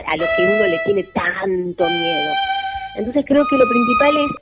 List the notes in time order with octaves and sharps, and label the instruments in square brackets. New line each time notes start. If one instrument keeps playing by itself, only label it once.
[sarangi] E5
[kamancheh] G5
D#6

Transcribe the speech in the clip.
a lo que uno le tiene tanto miedo. Entonces creo que lo principal es